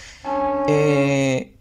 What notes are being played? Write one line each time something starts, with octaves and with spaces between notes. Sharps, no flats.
D3 C#4 G#5 A5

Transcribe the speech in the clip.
Eh,